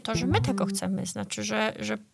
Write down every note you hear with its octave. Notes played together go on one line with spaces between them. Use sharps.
E3
F#3
G#2
B2
G3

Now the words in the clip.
to, że my tego chcemy. Znaczy, że, że